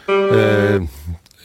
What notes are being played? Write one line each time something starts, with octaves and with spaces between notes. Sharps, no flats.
G3
G3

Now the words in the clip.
eh,